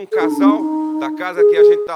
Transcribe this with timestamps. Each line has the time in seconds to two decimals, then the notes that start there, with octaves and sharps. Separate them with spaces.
0.12 A4
0.22 D#4
0.31 D4
0.40 C#4
0.50 D#4
0.61 D#4
1.38 G#4
1.57 G#4